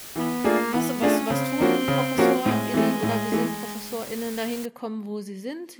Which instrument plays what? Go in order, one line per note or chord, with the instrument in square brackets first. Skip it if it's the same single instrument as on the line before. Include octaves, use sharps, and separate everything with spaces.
[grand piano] E3 [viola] B3
[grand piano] A3 D4 F4 G#4 [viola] A#3
[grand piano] E3 [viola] B3
[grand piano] A3 D4 F4 G#4 [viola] C#4
[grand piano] C#3 [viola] C4
[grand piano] F3 A#3 C#4 F#4
C#3
F3 A#3 C#4 F#4
[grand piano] A2 [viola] G#3
[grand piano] E3 A3
A2
E3 A3